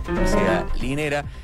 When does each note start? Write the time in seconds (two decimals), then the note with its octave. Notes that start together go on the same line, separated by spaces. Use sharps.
0.08 F3
0.17 C3 D#3 F#3
0.32 F#3 G#3
0.47 F3 G3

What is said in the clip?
García Linera,